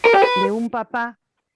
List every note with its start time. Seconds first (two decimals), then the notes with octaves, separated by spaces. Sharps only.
0.05 A#4
0.14 G4
0.23 B4